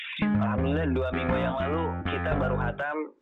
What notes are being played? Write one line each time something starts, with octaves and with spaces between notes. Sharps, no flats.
G#3
G#2
E2
E2
A#1
F2
F2
G1